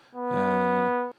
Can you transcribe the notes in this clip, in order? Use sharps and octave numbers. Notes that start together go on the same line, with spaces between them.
B3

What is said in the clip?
É,